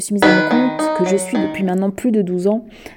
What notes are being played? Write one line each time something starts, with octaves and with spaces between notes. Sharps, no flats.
D#3 B4
D#3
D#4
F#3
D#3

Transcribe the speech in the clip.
suis mise à mon compte, que je suis depuis maintenant plus de 12 ans.